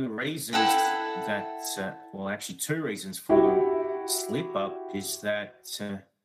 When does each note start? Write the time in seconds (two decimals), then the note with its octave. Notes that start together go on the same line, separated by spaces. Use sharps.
0.53 E4 A4 F#5 G5
3.29 E4 F#4 G4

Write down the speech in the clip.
the reasons that, uh, well, actually, two reasons for the slip up is that uh,